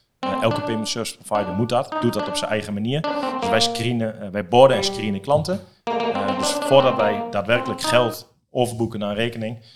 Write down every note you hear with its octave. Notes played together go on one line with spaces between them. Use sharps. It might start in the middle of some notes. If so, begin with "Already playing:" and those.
C4
D4
D4
D#4
D4
D4
C4
A#3
G3
A#3
A#3
C4
C4
D4
D4
C4
A#3
C4
D#4